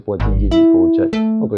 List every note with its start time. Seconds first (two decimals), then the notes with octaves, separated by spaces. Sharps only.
0.20 G#1
0.51 E4
1.13 A3